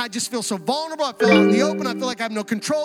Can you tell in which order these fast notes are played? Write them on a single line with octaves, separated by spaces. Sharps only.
A4 G3 C5 D#4 G4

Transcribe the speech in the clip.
I just feel so vulnerable. I feel out in the open. I feel like I have no control.